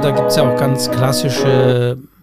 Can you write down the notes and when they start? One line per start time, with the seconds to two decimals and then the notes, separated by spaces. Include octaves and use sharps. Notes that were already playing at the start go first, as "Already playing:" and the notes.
Already playing: B2 G#3 C#4 D#5 G#5
0.14 B4 D#5
0.39 B2 B3 D#4
0.87 F#3 B3 D#4
1.36 C#3 F#3 B3 D#4 G#4 C#5